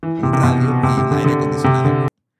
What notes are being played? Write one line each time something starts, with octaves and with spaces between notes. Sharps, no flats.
E3
C3
C3
B2
C3
C3
D3
D3
C3
D3